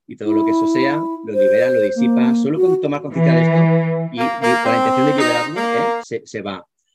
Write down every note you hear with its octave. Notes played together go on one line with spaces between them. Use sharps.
E4
C5
A#3
F#4
E3
A#3
A#3
C4
D#4
A#3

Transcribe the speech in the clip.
Y todo lo que eso sea, lo liberas, lo disipas. Solo con tomar conciencia de esto y, con la intención de liberarlo, ¿eh? se, se va.